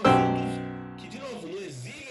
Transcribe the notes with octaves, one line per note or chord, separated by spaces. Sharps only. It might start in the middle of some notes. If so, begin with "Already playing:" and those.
B1 F#2 G4 C5 G5 E6